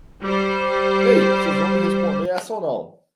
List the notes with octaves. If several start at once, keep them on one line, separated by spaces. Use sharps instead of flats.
G3 C5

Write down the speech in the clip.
E aí, vocês vão me responder essa ou não?